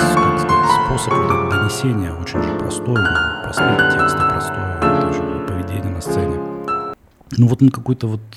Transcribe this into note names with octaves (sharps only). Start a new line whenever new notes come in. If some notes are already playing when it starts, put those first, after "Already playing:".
Already playing: D#2 D3 F3 A3 F#6
C#6
C6
A#5
B5
C3 F3 G#3 C#4 C#6
D6
F6
G#2 F3 A3 D4
F6
F#6
F6
F#2 D3 G3 B3 E4 F6
F#6
E6
E6
C#3 F3 A3 D4 E6
C#3 F3 G#3
E6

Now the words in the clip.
как сказать, способ вот это донесения очень же простой у него, простые тексты, простое вот, я же говорю, поведение на сцене. Ну вот он какой-то вот,